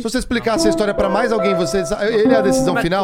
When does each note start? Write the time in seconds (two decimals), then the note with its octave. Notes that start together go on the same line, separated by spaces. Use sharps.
0.56 E4
0.98 C5
1.39 E5
2.25 C4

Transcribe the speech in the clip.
Se você explicasse a história pra mais alguém, você. Ele é a decisão Como é, final?